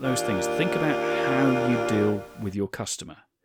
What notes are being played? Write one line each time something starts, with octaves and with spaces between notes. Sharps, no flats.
D#2 A#3 D4 F4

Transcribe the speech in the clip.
those things. Think about how you deal with your customer.